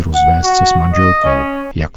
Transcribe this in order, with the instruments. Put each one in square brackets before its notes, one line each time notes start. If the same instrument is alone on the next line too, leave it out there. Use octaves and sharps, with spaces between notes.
[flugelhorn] F#5
F#4
D#5
C#4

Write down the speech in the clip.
rozvést se s manželkou, jak